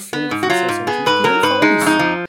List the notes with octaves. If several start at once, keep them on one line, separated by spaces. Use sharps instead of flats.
B3
G#2
F#4
F#3 F4
G#2
B3 G#4
G#2 B4
F#3 A#4
G#2 B4
G#3 D#4
F2
D#4
F3